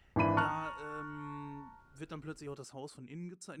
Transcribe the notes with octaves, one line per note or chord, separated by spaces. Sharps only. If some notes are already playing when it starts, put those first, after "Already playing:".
G#1 E3 D4 E4 B5 D#7
A5 A#5 C#6 F6 F#6